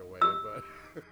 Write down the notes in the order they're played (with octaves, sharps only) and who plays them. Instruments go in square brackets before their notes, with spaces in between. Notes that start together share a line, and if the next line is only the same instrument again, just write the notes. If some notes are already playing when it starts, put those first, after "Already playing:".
[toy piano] G4 E6